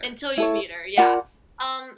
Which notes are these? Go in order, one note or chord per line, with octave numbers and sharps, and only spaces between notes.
E4 A4 C#5
F4 A#4 D5 F#5